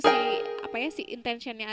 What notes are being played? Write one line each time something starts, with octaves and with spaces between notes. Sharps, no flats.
G#4 A#4 G5